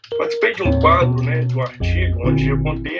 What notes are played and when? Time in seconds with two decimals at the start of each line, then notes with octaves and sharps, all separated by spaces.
0.12 A#4
0.65 D#2 A2 C4 C#5
1.01 B2
1.80 A#1 F2
2.24 G#1 A#2 D3 C4 E4